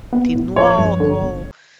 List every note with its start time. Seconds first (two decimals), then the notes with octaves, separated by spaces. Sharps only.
0.13 B3
0.35 A2
0.56 F3 C#5
0.78 G2
1.00 D3
1.21 G1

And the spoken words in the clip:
metido no álcool,